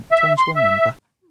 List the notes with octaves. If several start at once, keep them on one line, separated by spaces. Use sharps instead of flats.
E5
C6
E5